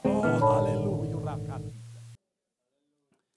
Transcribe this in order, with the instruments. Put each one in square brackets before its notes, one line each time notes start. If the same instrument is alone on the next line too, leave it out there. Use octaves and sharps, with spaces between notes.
[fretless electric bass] D1 G#3 C4
[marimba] A#2 F6 [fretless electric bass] D3 E3 B3
[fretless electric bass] G#1 D3 D#3 [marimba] C#5 A5 B5